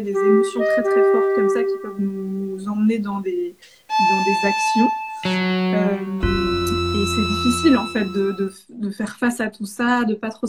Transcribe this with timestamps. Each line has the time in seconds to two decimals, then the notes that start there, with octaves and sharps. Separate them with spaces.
0.13 G4
0.59 D#5
0.83 G4
3.90 A5
5.25 F#3
6.23 F2 F4 E6